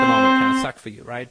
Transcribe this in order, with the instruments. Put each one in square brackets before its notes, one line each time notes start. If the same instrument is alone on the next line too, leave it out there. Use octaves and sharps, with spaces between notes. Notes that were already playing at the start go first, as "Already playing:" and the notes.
Already playing: [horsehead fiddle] C4 [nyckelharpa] C5